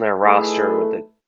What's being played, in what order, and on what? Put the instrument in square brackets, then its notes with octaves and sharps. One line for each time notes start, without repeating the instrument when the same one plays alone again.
[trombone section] A3 D#4 E4 G#4 A4 B4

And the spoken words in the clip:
their roster with the